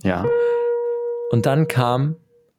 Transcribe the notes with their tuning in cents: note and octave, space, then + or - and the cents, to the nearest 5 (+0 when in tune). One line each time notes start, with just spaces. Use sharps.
A#4 +35